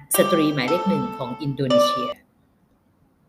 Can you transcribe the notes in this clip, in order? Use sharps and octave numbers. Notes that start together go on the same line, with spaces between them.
G4
A4
D5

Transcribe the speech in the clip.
สตรีหมายเลขหนึ่งของอินโดนีเซีย